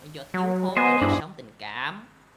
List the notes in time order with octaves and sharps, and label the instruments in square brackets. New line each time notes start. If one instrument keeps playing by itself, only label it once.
[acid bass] F#3
[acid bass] B3 [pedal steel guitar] C5 D#5 G#5
[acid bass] G2 [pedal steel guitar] D4 E4 G#4